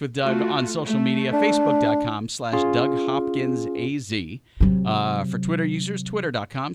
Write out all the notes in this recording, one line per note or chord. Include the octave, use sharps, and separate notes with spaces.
A3 F4 F#4
A3
D4
C#4 F4 G#4
C3 F#3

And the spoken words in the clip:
with Doug on social media, facebook.com slash Doug Hopkins AZ. Uh, for Twitter users, twitter.com